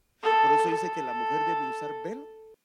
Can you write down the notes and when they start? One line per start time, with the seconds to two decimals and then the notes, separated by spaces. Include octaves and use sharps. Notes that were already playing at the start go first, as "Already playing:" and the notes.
0.23 A4
0.68 A4